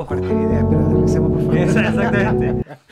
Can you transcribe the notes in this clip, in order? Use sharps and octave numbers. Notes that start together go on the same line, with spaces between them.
F#2
A3
F#1
D#3
F#2
A3
F#1
D#3
A2
B3
B1
F#3